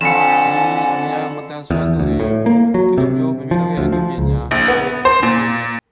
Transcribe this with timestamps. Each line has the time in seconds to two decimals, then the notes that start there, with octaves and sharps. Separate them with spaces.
0.01 F2 D3 G#5 C#7 E7
1.71 E2
2.00 D2
2.20 A2
2.46 A#3
2.74 F#3
2.98 C3
3.51 F3
3.78 D2
3.92 F3
4.18 C#2
4.51 A#1
4.68 B3
5.05 C5
5.23 A#2